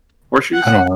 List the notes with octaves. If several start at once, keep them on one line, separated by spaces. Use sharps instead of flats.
F#5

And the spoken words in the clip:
Horseshoes? I don't.